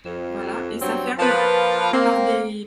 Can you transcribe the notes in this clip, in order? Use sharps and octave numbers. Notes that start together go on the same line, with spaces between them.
F2
G2 F#3 C4
F3 A#3 F4 B4 A5
A#3 C4